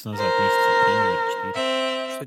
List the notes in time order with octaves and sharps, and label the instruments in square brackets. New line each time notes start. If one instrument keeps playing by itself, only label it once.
[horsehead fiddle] A#4 [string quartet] C5
[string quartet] C4 E5